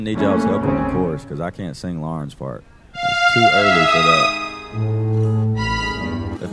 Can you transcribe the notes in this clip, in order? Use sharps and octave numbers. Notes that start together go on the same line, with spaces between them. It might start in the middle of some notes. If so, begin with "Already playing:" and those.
E3 G3 A3 A#3 C#4
G#1 D#2 C#3 C4 C#4
F5
E5
D#6
A2
A1 B5 F6 B6
E2 G2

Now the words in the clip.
need y'all's help on the chorus because I can't sing Lauren's part. It's too early for that. If